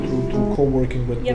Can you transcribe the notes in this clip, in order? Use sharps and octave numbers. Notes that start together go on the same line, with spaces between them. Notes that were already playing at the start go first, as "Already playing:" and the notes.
Already playing: C3 F3 G3 A3 C4 E4
G#3